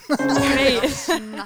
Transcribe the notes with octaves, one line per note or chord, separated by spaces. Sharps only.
C#3 C5
C#5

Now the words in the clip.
Greið.